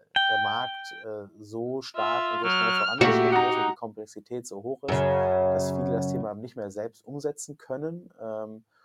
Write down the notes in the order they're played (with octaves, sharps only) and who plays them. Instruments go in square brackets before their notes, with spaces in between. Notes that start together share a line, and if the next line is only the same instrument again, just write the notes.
[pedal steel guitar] G5
[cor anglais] F4 [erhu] E5
[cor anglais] F#3 [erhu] F6
[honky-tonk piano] A#2 A3 [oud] F#4 [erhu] G4 [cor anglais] E5
[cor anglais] D#4 [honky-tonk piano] F#5 A#5
[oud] F#2 C#3